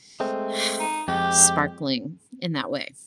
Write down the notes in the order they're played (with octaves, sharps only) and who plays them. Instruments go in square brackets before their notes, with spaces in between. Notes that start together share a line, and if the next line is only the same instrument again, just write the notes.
[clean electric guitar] G#3 A3 C4
[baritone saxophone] D#4
[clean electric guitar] F2 G#3 [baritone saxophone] G4